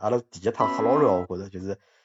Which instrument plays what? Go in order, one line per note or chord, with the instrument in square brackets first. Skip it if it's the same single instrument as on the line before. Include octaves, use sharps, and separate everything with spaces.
[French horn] B2 [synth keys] C#4 [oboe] E5 [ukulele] B5